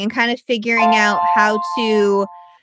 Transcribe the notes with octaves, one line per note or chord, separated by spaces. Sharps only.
F5 A5 C6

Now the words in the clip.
And kind of figuring out how to